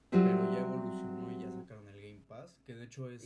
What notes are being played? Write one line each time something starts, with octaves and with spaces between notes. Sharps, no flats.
F#3 G3 C4 F4 G4 E5